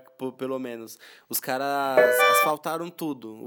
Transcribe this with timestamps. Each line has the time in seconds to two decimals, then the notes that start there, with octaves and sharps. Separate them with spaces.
1.97 B4 D#5
2.19 D5 G5 D6